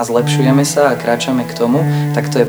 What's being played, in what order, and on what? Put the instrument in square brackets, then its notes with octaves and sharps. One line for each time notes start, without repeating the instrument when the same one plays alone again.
[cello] D3
E3
D3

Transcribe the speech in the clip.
zlepšujeme sa a kráčame k tomu, tak to je